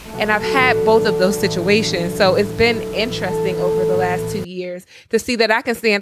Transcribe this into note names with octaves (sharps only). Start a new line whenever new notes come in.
A3
B1 B3
A4
F#4
E4
A2 E3 D4
B3
B1 D4
A2 E3
B1
A2 E3
B1 E4
E4
A2 E3
A4
A1 B4
A3
A2 E3 B3
B3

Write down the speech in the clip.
And I've had both of those situations. So it's been interesting over the last two years to see that I can stand